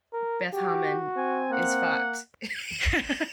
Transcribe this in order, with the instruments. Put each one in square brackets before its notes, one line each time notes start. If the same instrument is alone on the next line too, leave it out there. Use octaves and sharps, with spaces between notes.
[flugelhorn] A#4
[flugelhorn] F#4 [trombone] G4
[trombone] C4 [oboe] G#5
[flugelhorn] A#3 [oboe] F#5